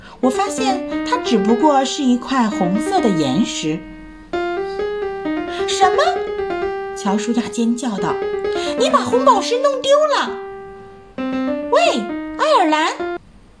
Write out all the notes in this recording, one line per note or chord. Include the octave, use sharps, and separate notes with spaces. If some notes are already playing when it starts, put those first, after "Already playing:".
G#4
G4
D4
C4
D4
D#4
F4
G4
G4
G#4
G4
D#4
D4
D#4
G4
D#4
F4
G4
G#4
G4
D#4
F4
F4
G4
G4
G#4
G4
G4
G#4
G#4
G4
F4
G4
G#4
G#4
G4
G#4
G4
G#4
F4
D4
C4
B3
C4
D4
G4
C4
C4
D4
D4
F4
D#4
F4